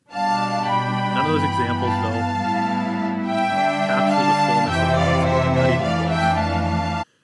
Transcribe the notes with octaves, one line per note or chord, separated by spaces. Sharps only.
B2 G3 D4 F5 A5
G5 B5
G2 E3 B3
F5 A5
A2 G3 B3 E4
E5 G5
D3 G3 D4
F5 A5
F2 C3 E3 E5 G5
D5 F5
C5 E5
C5 E5
F2 E3 A3 D4 D5 F5
E5 G5
F5 A5